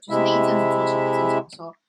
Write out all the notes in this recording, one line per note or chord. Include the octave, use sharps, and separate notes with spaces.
C3 G#3 E4 E5